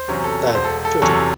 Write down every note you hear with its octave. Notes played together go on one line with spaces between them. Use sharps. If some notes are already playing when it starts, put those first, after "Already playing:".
Already playing: C5
E2 C3 F#3 C#4
A4
E1 C5
A4
A4
E2 C3 F#3 C#4 A4 C#5